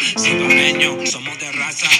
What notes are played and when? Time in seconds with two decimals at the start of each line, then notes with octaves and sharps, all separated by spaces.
0.16 A2
0.30 F3
0.45 C4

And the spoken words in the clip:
Cibaeño, somos de raza.